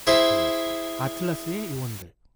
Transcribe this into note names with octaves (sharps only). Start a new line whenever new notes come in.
E4 G#4 C5 E5